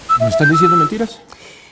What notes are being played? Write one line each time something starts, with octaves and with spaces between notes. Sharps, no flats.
E6
E5
E5
G6
E6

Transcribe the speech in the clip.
¿No están diciendo mentiras?